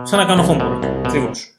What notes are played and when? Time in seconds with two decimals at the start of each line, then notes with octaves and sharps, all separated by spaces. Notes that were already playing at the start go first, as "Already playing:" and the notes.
Already playing: B2
0.15 B3
0.37 C2
0.60 B2
0.82 C2
1.05 B2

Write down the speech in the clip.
σαν να κάνω homework. Ακριβώς.